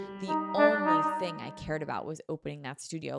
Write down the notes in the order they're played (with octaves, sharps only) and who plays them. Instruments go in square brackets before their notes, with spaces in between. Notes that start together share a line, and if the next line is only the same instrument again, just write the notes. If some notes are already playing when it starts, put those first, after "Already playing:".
Already playing: [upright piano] G3
[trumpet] D#4
D4
D#4